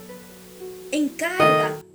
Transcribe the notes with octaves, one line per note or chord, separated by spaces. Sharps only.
D#3 A3 D#5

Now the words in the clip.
encarga